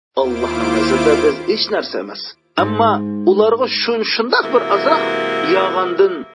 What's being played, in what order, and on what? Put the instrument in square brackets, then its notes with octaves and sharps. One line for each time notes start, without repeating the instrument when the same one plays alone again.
[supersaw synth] D#2 E4 F4 C5 D6 D7
[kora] G#2
[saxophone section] C3 E3 G#3 A#3 F#4 E5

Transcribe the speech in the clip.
allohning nazarida biz hech narsa emas. Ammo ularga shun shundoq bir ozroq yog'andan